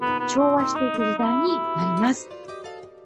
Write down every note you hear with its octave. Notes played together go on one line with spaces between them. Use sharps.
B3
B3
C4
C4
D#4
D#4
D#4
E4
E4